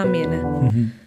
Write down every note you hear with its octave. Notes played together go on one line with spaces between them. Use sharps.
B2 B4
E2
D3